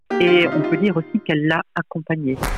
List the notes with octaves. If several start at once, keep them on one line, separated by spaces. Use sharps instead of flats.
A#3 G4
D#3 F4
C3 F4
D#4
G3 F4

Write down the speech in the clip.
et on peut dire aussi qu'elle l'a accompagné.